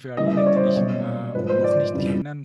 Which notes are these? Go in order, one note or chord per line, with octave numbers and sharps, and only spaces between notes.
C#3 E3 G3 A#3 D#5
E5
D5
C#5
C5
D#5
B2 F#3 B3 C#5
G#2 F3 A#3 B4
C5
D5
F2 C#3 E3 G3